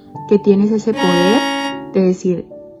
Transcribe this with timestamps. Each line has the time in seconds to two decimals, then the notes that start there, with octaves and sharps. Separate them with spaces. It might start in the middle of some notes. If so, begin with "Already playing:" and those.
0.94 C#4 A#5